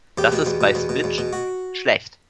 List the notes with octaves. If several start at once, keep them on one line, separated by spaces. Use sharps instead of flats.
E2 G4
B2
E2
B2
E2
B2
E2
B2
F#4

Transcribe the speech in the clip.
das ist bei Spitch schlecht.